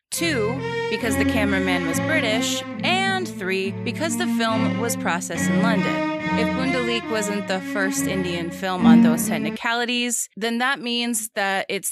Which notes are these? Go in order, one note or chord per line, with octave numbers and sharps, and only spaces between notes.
F2 C3 F3 C5
A#4
F2 C3 F3 C#4
C#4
A2 F3
C4
A#2 F3 A3
A2 F#3 A3
A#3
A2 F#3 C4
F#2 D#3 F#3 C#4
D#4
F2 D#3 F#3 D#4
F4
A2 F#3 D#4
C#4
F2 D#3 F#3
F#2 D#3 F#3 A#3
A3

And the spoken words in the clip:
Two, because the cameraman was British. And three, because the film was processed in London. If Pundalik wasn't the first Indian film on those technicalities, then that means that it's